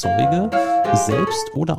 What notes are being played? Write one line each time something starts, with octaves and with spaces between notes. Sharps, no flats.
A#3
E2
E4 C#5 F5
F3 G#3 G4
C#4 G#4
A4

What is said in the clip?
Zeuge selbst oder